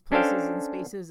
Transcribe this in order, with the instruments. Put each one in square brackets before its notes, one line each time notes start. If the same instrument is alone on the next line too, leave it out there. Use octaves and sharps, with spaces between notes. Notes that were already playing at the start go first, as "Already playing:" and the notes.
[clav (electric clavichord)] C#4 D4 A4 C5 F5 G5